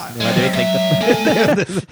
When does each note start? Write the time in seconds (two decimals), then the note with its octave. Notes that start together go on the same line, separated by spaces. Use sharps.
0.20 F#3 G#3 C4
0.53 G#2 E5
1.01 A#3 A4 G#5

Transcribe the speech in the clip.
Det var det vi trengte. det, det,